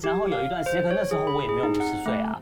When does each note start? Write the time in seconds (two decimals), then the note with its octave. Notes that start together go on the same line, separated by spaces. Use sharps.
0.04 G4
0.32 F5
0.66 C5
0.91 C#5
1.11 G#4
1.27 B5
1.49 G#4
1.63 D#4
1.80 F#5
2.06 A3